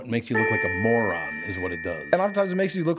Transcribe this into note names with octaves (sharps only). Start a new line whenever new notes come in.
A4 A6 A#6 D7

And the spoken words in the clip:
it makes you look like a moron, is what it does. And oftentimes it makes you look